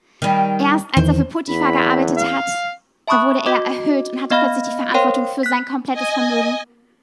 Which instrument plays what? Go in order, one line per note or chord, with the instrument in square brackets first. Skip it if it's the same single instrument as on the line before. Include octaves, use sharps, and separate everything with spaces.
[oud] D#3 G3
[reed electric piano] E2 D#3 E3 [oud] C5
[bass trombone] E2 [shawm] B5
[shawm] F5
[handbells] E5 A5 B5 C#6 D#6 F#6
F#4 D#5 D6
B3 D#5 F5 B5 F6 A#6
A#4 C5 C#5 F5 G5 C6
F#6 B6
[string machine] D#5 G#5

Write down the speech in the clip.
Erst als er für Potiphar gearbeitet hat, da wurde er erhöht und hatte plötzlich die Verantwortung für sein komplettes Vermögen.